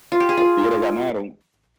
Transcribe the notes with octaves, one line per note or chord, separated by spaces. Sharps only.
F4
G4
G#4
F4